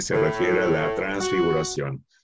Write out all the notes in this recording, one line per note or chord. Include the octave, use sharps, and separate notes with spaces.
A2
F#4